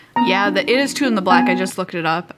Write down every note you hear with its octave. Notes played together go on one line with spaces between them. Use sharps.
B3 A#5
D4 F4
B3
D4 F4
B3 G#5